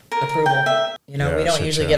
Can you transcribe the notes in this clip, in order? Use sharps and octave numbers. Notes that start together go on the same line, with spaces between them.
A#4
G5
E5